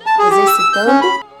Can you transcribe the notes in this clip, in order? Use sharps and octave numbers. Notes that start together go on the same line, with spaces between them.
A5
G#4
G4
E6
E6
G6
C#4
B5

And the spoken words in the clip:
exercitando